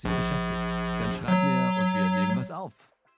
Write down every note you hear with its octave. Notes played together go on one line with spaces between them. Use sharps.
A#1
F#3